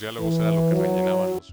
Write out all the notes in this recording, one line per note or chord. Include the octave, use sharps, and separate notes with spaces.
E3
F#3